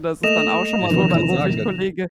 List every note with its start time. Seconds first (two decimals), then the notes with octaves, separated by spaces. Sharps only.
0.23 A3 A#3 D#5 A#6 E7 F7
0.91 E1 C3 D#3 F3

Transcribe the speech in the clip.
Das ist dann auch schon mal ich so, dann rufe ich Kollege.